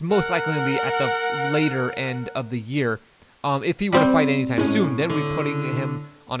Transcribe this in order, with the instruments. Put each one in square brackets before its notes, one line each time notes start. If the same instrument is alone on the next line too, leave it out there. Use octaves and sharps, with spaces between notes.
[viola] A#4 F#5
[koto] G3 C4
[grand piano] A2 [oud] G#3 C#4
[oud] D3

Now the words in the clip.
most likely going to be at the later end of the year. Um, if he were to fight anytime soon, then we're putting him on